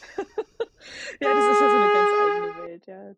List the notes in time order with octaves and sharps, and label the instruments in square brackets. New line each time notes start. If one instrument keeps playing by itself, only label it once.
[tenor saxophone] G#4